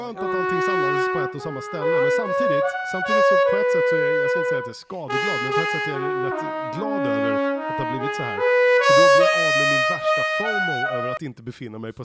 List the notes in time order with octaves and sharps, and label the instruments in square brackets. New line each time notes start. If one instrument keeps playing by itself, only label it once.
[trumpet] F#4
G#4
B4
C#5
F#5
C#5
B4
G#4
G#4
F#4
D#4
C#4
D#4
G#4
B4
C#5
D#5
D#5
F#5
D#5